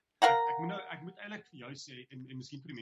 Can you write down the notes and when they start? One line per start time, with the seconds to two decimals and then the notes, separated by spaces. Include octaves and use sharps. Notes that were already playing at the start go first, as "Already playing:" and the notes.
0.22 A#4 F5 F#5 A#5